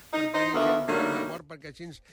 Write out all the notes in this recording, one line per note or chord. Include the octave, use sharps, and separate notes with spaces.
D#4
D#4 C5 D#5
D2 A#2 D#3 A#3 B3 E5
D3 D#3 F#3 G3 A3 A#3